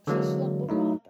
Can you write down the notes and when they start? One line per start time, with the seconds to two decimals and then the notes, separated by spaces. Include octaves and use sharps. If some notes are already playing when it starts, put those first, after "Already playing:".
0.07 D3 E3 F#3 G#3 A#3
0.69 F#3 A3 D#4 E4